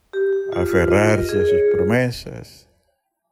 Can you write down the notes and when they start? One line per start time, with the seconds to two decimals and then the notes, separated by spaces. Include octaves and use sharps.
0.13 G4
0.33 G4
0.52 F4
0.72 F4
0.90 D#5
1.10 A#4
1.29 G#4
1.48 C#5
1.68 F4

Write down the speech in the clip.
aferrarse a sus promesas,